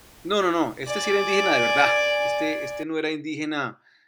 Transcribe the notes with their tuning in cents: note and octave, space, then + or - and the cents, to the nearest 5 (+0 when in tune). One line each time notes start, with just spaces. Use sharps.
D5 +0 G#5 +0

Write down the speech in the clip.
No, no, no, este sí era indígena de verdad. Este, este no era indígena